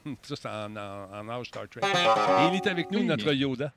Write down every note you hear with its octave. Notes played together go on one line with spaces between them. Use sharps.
G3
F3
A2
G#2
F#2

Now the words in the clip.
ça, c'est en, en, en, âge Star Trek. Et il est avec nous, oui, notre Yoda.